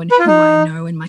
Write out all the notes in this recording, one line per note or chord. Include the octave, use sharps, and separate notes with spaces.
B4
F4
D#4